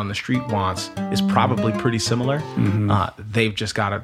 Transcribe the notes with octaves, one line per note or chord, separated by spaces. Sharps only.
D4
A#3
E4
G3
G#2
G#3
F4
B2
A3
C3
F3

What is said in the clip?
on the street wants is probably pretty similar. Uh, they've just got it.